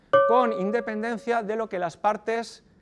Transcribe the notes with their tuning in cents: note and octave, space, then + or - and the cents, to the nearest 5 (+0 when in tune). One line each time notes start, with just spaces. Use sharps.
C#5 +0 D6 +0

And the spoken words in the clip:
con independencia de lo que las partes